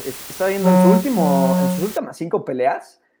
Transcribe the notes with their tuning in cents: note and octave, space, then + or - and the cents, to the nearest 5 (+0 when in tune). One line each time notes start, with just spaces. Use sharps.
F#3 -15
F#3 -35